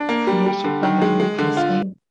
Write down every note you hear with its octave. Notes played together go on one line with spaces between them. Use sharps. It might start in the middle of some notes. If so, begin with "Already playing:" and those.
Already playing: D4
A#3
G3
G3
D3
D#3
G#3
G#3
D3
F4